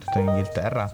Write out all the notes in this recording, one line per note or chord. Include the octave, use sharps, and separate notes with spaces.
G5
A#4
D#5